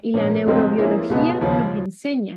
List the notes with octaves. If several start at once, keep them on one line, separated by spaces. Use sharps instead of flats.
A#2 F3 A#3 C#4
C#2 C3 F3 G#3 C4
F3 A#3 C#4 E4 G#4
C#2 B2 G#3 B3
D#2 C#3 F3